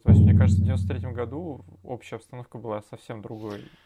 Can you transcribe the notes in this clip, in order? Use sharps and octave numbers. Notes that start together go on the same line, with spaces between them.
F#2 A2 D#3 G#3